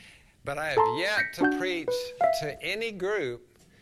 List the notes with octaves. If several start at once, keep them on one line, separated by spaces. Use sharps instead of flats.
A4 A5 A#5 C6
G6 A#6 B6 C#7
D4 F#4 F#5 G6
B4
E5 F5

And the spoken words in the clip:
But I have yet to preach to any group